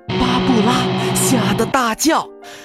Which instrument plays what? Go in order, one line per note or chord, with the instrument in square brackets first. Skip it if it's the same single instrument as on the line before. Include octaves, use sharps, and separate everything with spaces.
[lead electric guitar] C2 F#3